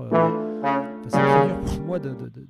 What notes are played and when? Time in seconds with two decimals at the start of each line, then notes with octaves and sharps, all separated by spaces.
0.11 E3 A3 D4 F4 A4
0.63 C#3
1.13 C#3 G3 A#3 C#4 G4 D5